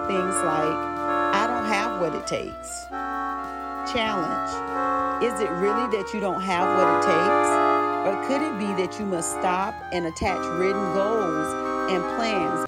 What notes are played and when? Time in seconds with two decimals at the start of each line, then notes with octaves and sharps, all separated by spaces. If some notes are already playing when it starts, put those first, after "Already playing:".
Already playing: D4 F4 A4
0.15 C#5
0.26 D5
0.35 C#5
0.61 D5
1.08 C#5
1.53 C#5
2.00 D5
2.22 E5
2.45 E5
2.69 F5
2.91 C#4 F#4 A4 G5
3.37 F5
3.77 F5
3.83 F#5
4.06 F5
4.29 E5
4.52 A#4
4.75 C5
5.21 C5
5.67 B4
5.74 A#4
5.81 B4
5.98 A#4
6.28 A4
6.59 D4 F4 G#4
6.82 B4
7.05 C#5
7.28 D5
7.51 E5
7.82 F5
8.12 F#5
8.34 A5
8.42 G#5
8.66 A#5
8.89 A5
9.12 G5
9.35 F#5
9.58 G#5
9.81 G5
9.94 B5
10.04 C6
10.26 C4 D#4 G4 D6
10.73 C#6
11.19 D6
11.65 C#6
12.03 G#5
12.10 A5
12.33 G5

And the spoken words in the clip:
things like, I don't have what it takes. Challenge. Is it really that you don't have what it takes? Or could it be that you must stop and attach written goals and plans